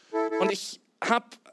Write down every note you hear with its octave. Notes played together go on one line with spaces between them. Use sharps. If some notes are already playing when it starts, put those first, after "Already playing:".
E4 A4
E4 A4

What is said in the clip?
Und ich habe